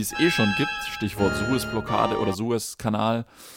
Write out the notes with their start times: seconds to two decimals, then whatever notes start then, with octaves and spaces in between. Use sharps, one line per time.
0.12 G#5 E6 G6 G#6
1.15 D2 A2 G#4 D#5 F6
1.87 F4 D5 G5 A#5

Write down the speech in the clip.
es eh schon gibt, Stichwort Suez-Blockade oder Suez-Kanal